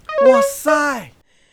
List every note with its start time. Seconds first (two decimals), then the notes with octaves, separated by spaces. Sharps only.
0.09 D#5
0.18 C#5
0.26 C5
0.34 C#5
0.68 D#5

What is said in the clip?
哇塞，